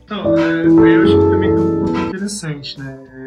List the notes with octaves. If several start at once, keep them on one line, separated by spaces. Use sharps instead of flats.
E3 D5
E3
A4
F#2 G#4
E3 A4
B3